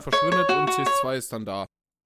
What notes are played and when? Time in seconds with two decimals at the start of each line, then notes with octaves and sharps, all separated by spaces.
0.13 C#5 C#6
0.32 C#5
0.49 F#4
0.67 F#4
0.86 C#5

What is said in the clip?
verschwindet und CS2 ist dann da.